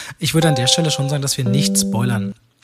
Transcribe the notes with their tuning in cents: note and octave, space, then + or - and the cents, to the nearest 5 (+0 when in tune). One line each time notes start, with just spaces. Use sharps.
C5 +0 G5 +0
G3 +0 B4 +0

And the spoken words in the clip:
Ich würde an der Stelle schon sagen, dass wir nicht spoilern.